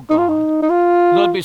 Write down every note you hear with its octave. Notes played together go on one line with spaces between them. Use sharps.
D#4
F4
D#4
D#4
F4